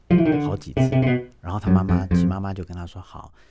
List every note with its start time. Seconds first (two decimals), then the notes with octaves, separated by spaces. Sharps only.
0.11 F3
0.18 E3
0.25 D#3
0.32 D3
0.77 C3
0.92 C3
1.02 C3
1.07 B2
1.67 F#2
1.89 F2
2.11 F2